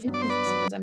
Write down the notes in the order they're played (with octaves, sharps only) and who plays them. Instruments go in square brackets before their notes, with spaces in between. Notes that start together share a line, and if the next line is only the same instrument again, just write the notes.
[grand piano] G2 F#3 B3
[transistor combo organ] D5
C5
B4 D5
[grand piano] F#3 B3